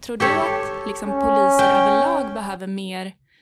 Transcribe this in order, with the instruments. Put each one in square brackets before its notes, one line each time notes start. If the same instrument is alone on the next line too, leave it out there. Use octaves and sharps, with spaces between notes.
[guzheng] G4 A4 C#5
[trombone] C#4
[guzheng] G5